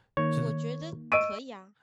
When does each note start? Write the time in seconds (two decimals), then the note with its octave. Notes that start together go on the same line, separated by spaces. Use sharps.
0.17 D#3 A#3 C#5
1.12 D#5 C#6 E6 D7 D#7